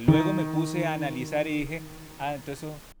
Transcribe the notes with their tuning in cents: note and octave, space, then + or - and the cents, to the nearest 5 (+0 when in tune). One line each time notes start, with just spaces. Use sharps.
D#3 +15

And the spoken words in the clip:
Luego me puse a analizar y dije, ah, entonces eso,